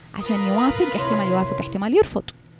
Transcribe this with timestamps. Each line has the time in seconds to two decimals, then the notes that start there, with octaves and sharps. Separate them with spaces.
0.21 F4 A#4 B4 D#6
0.98 C3 E4 C#5 C6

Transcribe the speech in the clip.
عشان يوافق احتمال يوافق احتمال يرفض.